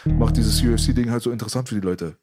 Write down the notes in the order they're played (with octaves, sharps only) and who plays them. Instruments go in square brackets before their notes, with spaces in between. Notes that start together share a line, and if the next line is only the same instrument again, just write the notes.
[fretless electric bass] D#1 D#3